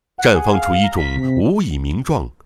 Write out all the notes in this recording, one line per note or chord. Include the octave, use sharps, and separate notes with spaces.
F#5
G#4
F5
A#5
B6
C3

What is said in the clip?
绽放出一种无以名状。